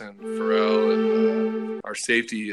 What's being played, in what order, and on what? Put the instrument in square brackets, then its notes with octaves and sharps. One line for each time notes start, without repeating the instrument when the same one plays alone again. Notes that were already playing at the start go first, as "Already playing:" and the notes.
[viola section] A3 G4 A4